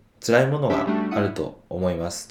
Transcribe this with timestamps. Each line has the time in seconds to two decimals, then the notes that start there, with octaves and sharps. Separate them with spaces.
0.70 C#4 D4 G4 E5 B5
0.87 G3 A3 D4 F#4
1.11 E4 F#5 D#6 C#7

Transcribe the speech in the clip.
う、辛いものがあると思います。